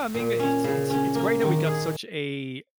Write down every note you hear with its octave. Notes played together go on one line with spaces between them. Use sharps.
A#2
C#4
C#3
C#4
A#3
D#3
G#4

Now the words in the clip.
I mean, it's it's it's great that we got such a